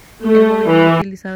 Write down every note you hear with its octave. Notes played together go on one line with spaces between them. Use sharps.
A3
E3